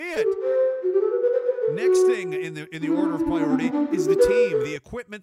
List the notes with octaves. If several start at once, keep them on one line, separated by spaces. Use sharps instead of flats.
A4
G4
C5
F#4
G4
A4
B4
B4
C5
B4
A4
F#4
D4
E4
D4
E4
D4
E4
D4
E4
D4
C4
B3
D4
E4
F#4
G4
B4
A4